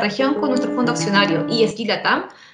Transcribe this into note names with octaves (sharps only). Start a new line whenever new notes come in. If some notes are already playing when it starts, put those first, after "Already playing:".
G#3
G#3
D4
D4
E3
E3
D4
D4
E3